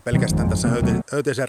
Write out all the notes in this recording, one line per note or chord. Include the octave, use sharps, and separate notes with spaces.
B2 D#3 F#3 C4
G#1 F2 G#2
C3 A#3
D#2 B2 F#3 A3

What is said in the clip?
pelkästään tässä Höytisen